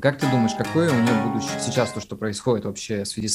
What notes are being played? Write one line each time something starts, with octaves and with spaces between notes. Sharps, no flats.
G3 G#3 E4 G#4
G#2 A#5
C3 F#3 E4 F#4 A#4 A#5
C#3 G3 A3 C#4 F#5 A#5
F#2 G#3
G#3 C5